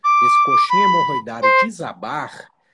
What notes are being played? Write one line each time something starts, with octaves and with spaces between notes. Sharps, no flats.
D6
B5
C5